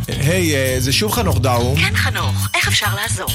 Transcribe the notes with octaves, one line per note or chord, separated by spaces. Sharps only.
G2
A2
G#2
A2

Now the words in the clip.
היי, אה, זה שוב חנוך דאום. כן, חנוך, איך אפשר לעזור?